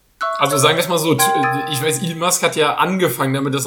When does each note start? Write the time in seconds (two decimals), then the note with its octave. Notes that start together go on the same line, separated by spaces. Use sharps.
0.21 E5 C#6 E6 F#6
0.51 C#5 E6
1.18 A#4 G5 C6 G#6 D7
1.43 D#6 E6 G#6 A6 D7 D#7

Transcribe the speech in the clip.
Also sagen wir es mal so, ich weiß, Elon Musk hat ja angefangen damit, dass